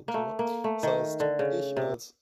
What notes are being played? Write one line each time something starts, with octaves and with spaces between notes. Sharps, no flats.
A#3
A3
A#3
A3
D#3
D3
C#3
C3